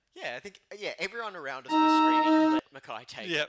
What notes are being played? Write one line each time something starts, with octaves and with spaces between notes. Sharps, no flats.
D#4 A#5 E6
D#4